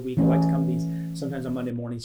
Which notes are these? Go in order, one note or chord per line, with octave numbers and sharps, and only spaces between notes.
E3 A3 C#4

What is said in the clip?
week. I like to come to these sometimes on Monday mornings